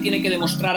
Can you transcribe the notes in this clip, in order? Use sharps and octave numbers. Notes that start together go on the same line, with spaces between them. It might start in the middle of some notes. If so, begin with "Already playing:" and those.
Already playing: F3 G#3 C4 D#4
D3 F3 G#3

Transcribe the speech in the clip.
tiene que demostrar